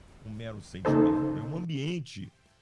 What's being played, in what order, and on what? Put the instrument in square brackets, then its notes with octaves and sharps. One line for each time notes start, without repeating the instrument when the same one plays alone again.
[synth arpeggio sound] C#3 A#3 D#4 A4 C5